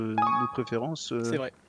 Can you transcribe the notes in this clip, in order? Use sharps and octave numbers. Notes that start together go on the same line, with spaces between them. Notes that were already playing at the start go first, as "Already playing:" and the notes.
G#5 C#6 D#6